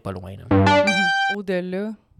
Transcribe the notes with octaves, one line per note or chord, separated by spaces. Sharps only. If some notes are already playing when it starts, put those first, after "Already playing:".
G2
D4
G5